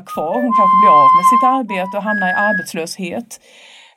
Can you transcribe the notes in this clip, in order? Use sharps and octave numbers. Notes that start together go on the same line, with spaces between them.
D#6
D5
C6
B5
G#6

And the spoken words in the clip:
kvar. Hon kanske blir av med sitt arbete och hamnar i arbetslöshet.